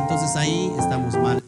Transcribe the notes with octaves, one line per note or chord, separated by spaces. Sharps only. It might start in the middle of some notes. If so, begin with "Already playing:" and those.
Already playing: F2 D3 A3 F5 G5 A#5 C6
F2 F5
D3 A3
F2 G5
C3 E3 G4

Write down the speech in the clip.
entonces ahí estamos mal